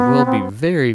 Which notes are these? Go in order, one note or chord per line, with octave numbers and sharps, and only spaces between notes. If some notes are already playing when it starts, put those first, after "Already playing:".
Already playing: B3
C4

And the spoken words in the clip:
will be very,